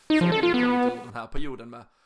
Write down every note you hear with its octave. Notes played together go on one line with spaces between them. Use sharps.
D#4
F3
A4
F4
B3